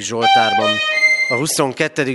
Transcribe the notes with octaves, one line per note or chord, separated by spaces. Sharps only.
G5
D#5
C7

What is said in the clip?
Zsoltárban. A 22.